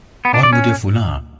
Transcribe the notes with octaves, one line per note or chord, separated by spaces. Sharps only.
B3
D4
D5
C#4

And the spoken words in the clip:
اور مجھے فلاں